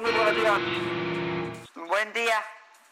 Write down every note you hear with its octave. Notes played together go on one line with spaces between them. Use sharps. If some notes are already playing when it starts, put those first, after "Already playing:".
A#2 E3 A#4